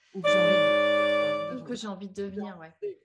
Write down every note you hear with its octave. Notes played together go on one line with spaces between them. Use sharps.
G#2 C#5 D5